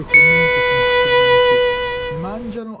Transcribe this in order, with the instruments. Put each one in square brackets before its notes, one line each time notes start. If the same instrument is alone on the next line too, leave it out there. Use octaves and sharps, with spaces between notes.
[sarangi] B4 [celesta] C#7